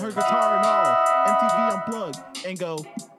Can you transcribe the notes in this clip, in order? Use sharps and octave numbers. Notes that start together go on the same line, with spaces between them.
D#5 E5 F#5 B5 E6